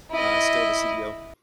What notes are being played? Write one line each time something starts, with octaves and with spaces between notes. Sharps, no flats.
E4 D#5